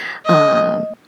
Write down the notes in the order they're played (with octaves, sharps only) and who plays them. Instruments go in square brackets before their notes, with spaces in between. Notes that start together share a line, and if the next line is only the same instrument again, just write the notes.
[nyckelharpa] D#5